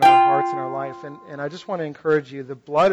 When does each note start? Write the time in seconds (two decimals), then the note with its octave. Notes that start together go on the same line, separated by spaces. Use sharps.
0.02 F4 G5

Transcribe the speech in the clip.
our hearts and our life. And, and I just want to encourage you the blood